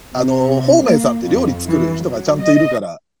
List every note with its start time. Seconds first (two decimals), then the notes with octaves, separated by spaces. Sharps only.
0.14 C3
0.83 A#3
1.26 F2
1.65 E3
2.01 F#3
2.40 D#5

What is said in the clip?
あの、方明さんって料理作る人がちゃんといるから、